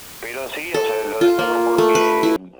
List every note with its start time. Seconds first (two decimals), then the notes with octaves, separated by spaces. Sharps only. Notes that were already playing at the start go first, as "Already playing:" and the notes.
0.74 A4
1.21 F4
1.39 A#3
1.78 A3
1.95 B4
2.23 E4